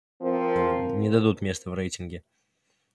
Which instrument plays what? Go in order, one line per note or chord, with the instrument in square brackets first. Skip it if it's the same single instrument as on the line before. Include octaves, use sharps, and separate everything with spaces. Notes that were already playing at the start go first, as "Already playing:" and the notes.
[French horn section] F3 C4 F4 A#4